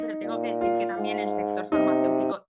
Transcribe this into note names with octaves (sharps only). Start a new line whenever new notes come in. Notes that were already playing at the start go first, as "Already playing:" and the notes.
Already playing: D#4
A#2
F4
G#2
C3 D#4